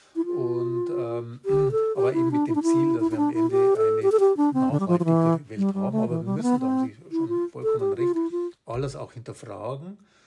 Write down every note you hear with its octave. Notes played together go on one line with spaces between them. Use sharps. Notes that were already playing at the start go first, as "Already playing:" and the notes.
E4
F4
G4
A4
G4
E4
D4
E4
D4
E4
E4
E4
D4
E4
G4
A4
G4
A4
G4
D4
C4
D3
G3
F3
F3
E3
G3
G3
A3
E3
G3
A3
B3
C4
E4
F4
A4
G4
F4
E4
F4